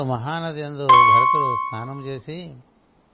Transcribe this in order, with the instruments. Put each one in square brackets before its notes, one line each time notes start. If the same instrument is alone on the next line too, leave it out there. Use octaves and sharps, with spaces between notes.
[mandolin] C6 C#6